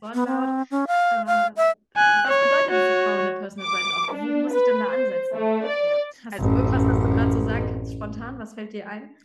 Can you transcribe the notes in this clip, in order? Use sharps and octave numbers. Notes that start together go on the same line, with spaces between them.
B3
C4
C#4
F5
F5
E5
G#5 F#6
C#5
F#4 C#5
D6
D4
B4
C5
A3
D5
A1 F#2